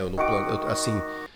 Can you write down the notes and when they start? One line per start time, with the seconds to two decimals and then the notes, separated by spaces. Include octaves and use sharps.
0.18 D#3 F#4 D6